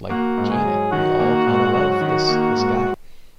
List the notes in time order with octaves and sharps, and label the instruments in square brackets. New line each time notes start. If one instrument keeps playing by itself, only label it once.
[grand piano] A#3 [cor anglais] F#4
[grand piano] G#2
[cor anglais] G#4
[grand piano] F#3
[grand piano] D#3 [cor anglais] F#4
[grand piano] A#3
G#2
F#3
D#3
A#3
G#2